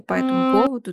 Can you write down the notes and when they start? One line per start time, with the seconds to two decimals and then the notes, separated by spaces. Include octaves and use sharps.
0.15 C4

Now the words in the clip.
по этому поводу.